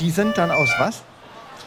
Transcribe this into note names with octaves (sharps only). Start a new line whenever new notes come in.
D5
D7
F5 F#5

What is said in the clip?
die sind dann aus was?